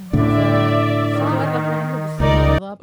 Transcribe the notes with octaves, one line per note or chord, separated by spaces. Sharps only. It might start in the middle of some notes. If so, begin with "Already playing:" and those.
A2 D3 D5 E5
D#3
C#2 D#4 A#4 D5